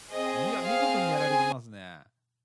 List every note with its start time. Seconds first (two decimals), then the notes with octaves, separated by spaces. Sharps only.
0.11 C4 G#4 D#5
0.63 F5
1.15 G#5